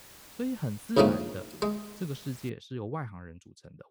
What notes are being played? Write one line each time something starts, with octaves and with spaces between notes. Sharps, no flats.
D2 G#2 C#3 F3 A3 A#3
G#3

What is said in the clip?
所以很自然的，这个世界是由外行人组成的。